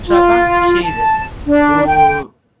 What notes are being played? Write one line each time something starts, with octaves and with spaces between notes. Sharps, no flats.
F4
A5
D4
G5